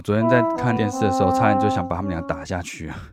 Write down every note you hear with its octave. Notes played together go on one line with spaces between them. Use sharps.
E4
B3
C4
C#4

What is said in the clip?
昨天在看电视的时候，差点就想把他们俩打下去。